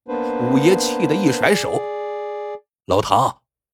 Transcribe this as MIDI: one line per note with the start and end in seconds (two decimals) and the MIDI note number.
0.08 1.44 58
0.08 1.44 59
0.08 1.44 62
0.08 1.44 71
0.08 1.44 72
1.46 2.54 68
1.46 2.54 74